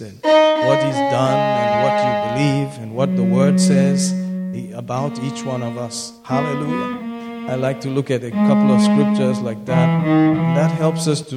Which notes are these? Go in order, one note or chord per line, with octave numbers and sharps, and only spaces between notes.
D#4
D#4
C#4
G#3
F#3
A#3
B3
B3
A#3
G#3
E3
D#3
E3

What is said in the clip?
and what He's done and what you believe and what the Word says about each one of us. Hallelujah. I like to look at a couple of scriptures like that, and that helps us to